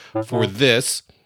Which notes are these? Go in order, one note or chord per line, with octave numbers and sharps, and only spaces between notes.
A2
B2